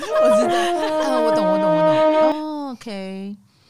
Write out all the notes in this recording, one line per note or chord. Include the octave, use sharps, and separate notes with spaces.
D#5
F4
D#4
D#4